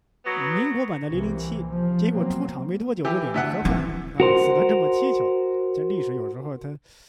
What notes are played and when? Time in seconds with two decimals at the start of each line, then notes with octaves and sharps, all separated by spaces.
0.25 F#3 B3
1.09 C2 C3 E3 A#3
1.70 F3
2.11 B2 F#3 A#3 C4
3.05 E3 G4
3.34 D2 E5 F#5
3.65 E3 C4
4.20 F#4 A#4 C5